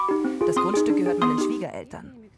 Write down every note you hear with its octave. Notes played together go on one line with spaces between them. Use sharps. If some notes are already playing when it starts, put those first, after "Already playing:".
Already playing: B5 D6
D#4 G4
C4
F4 G#4
C4 C6 D#6
D#4 G#4
D4
G#4
B3 C6 D#6
D#4 G4